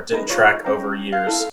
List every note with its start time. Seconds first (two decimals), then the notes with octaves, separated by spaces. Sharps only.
0.12 D#4 G#4 B4 A#5
0.30 F4 C#5
0.65 C#4 G5 A#5
1.13 F5
1.27 E4 A4